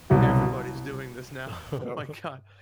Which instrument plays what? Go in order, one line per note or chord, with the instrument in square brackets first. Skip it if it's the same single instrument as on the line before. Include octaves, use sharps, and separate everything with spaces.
[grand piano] C2 B2 F#3